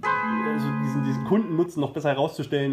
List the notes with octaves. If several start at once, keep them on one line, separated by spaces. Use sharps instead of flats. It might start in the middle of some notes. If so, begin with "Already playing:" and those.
G#4 B4 C5
A3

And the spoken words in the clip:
also diesen, diesen Kundennutzen noch besser herauszustellen.